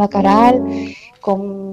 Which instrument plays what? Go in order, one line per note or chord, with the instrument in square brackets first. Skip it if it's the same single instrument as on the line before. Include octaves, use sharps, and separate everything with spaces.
[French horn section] F#2 G#3 A3 C#4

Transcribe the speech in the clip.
de Caral, com